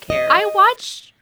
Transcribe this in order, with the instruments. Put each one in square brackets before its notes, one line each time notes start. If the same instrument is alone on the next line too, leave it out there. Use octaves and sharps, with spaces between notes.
[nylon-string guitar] D#5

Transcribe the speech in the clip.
care. I watched